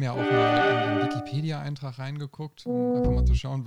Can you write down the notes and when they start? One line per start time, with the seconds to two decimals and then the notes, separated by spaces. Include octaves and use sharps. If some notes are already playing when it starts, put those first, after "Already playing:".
0.15 D4 G4 D#5 F#5
2.67 B3
3.04 B1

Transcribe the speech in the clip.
ja auch mal in den Wikipedia-Eintrag reingeguckt, um einfach mal zu schauen,